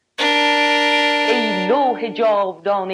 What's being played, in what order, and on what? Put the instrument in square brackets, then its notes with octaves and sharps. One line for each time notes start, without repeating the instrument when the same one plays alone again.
[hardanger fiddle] D4 A#4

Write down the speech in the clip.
ای لوح جاودانه